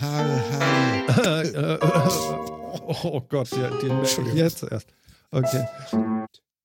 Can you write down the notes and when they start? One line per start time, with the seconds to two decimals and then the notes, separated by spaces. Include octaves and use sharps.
0.19 A#3 A4 G5
0.60 E3 C4 D4 G4 F5
1.81 D#2 C#5 F5 B5
3.52 G4
3.71 G#4
3.89 C3
5.43 E5
5.93 A2